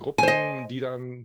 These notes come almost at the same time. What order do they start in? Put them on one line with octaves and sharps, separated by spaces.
G#5 C5 D#5